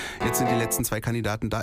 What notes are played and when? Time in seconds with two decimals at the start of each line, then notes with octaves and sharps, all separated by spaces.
0.20 B2 E3 A3 B3
0.45 F3 A3 C4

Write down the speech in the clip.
Jetzt sind die letzten zwei Kandidaten da.